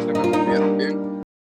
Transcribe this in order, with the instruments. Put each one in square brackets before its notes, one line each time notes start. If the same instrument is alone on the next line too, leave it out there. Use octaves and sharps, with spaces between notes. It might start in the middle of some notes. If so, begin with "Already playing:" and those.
Already playing: [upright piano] A#2 G3 A#3 D4
[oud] D#4
F4
D#4
[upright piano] G3 A#3 D4